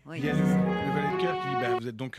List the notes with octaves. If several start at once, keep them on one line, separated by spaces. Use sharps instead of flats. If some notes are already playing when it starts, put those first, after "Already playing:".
D#2 D#3 F#3 B3
G#4
F#4